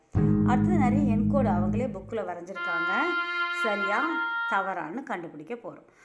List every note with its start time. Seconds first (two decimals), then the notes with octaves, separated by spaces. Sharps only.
0.15 A1 G#2 D#3 G#3
2.56 F4
4.09 A#4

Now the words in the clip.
அடுத்தது நிறைய என்கோடு அவங்களே புக்கில் வரைஞ்சிருக்காங்க. சரியா? தவறான்னு கண்டுபிடிக்க போகிறோம்